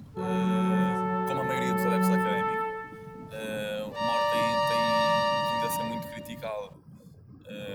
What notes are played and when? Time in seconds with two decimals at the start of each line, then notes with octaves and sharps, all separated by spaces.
0.17 F#3 A4
3.95 D5 A#5